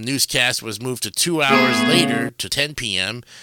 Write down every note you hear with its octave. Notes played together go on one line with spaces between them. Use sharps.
A3 B3 G#4
C#3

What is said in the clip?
newscast was moved to two hours later to 10 p.m.